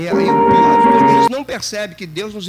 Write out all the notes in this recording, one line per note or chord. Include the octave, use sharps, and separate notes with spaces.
G3 A#3 C#4
D3 A#4
G3 A#3 C#4
D3
G3 A#3 C#4
C#3